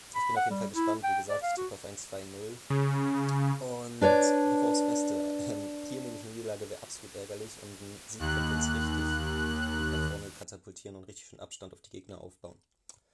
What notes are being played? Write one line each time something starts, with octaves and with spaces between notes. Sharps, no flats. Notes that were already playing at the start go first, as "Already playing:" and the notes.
B5
F#5
G3
E4
G5
D5
F5
F#4
C#3
D4 B4 C#5 D5
D#2 F#6